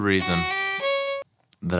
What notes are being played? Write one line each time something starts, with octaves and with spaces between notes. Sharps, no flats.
F#4
G4
C#5